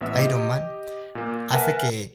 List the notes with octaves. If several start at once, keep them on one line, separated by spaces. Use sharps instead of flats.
A1 B3 E5 E6
G4 D#5
A#2 A#3
A#4 B4 E5 F#5 G#5 A5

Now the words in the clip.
Iron Man hace que,